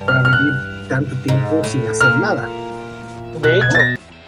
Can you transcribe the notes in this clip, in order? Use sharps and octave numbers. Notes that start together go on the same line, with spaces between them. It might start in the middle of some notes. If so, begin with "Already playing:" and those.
Already playing: G2
F6
F6
F#6
G#2
A2
A#2 F6
B2 F#6
G#6
A6
A#6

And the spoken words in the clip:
para vivir tanto tiempo sin hacer nada. De hecho,